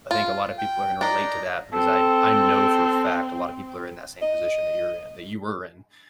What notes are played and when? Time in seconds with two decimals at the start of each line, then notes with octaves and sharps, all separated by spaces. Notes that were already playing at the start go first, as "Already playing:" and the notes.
0.11 F4
0.58 G5
1.01 D4 D#4 A#5
1.73 C4 A4
4.22 D#5